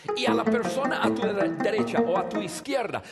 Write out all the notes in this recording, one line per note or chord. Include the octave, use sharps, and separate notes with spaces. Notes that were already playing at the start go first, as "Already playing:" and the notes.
G#4
A2
A3
F3
C4
A2
G3
E3
C4
A#2
A#3
F3
D#4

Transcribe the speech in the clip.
y a la persona a tu derecha o a tu izquierda